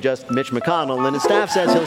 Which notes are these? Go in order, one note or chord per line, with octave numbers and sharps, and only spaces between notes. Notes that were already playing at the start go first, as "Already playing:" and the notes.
E6
E5
A5 C#6 D#6
F4 G#4 A4 B4 C5
G#5 A5
A#3 C4 F4 C#5 E5 A5